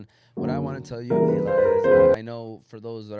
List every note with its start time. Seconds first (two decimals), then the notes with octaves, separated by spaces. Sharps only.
0.37 F#2 D3 F#3 A#3
1.10 C#3 E3 G3 A#3 A#4
1.29 B4
1.47 C5
1.58 B4
1.65 A#4
1.83 E2 C#3 F3 G#3 C5
1.91 B4
1.99 C5